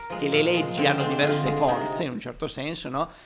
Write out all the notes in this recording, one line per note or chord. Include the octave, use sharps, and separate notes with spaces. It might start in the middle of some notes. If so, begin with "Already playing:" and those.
Already playing: A#4
F3 G#3
A#2
F3 G#3
D3 C4
D4
G#3 C4
D4
D3 F4
G#3
C3 D#4